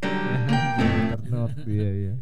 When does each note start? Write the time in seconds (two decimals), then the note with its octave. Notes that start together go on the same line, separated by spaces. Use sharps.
0.03 D3 F#3 G3
0.49 A#3 G5
0.79 F#1 F2 A2 A3 C4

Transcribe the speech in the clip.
Ya anjing Peter North iya iya.